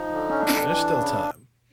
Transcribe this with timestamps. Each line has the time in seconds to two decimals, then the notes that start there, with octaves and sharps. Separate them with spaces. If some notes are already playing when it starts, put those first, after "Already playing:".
Already playing: F3 D#4
0.13 D3
0.30 C#4
0.40 F2 D4
0.69 E3
0.97 C#3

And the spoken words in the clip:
There's still time,